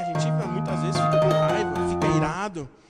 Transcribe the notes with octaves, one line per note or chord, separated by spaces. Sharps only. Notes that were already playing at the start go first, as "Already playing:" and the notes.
Already playing: F5
D#3
D#2
D#2
D#3 F5
D#5
D#3
D#5
F2 F#5
F2
D#3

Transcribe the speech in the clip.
a gente muitas vezes fica com raiva, fica irado,